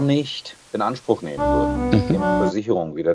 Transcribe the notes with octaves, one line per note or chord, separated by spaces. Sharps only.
C2 D4
B3
F#3 D4